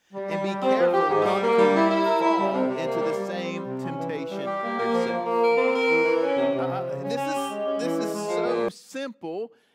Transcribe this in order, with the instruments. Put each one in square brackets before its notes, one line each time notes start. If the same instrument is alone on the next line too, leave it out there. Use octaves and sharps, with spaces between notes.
[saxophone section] G3
G3
G3
C4
F3
G4
G#2
G3
A#3
G3
E4
E4
A#4
E4
G3
C3
C3
A#3
G3
G3
C4
G3
C3
C#4
E3
E3
G3
G4
A#3
A#3
F3
F3
A#3
A#4
C4
A#4
E3
E3
C#4
C3
C3
F3
C#3
C#4
C#4
G4
G#3
C#4
E3
G#3
G#3
F3
A#2